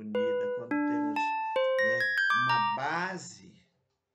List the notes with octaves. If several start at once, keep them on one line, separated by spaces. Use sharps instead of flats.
B4
D4
A5
C5
A#6
G#6
G6
D6
A#5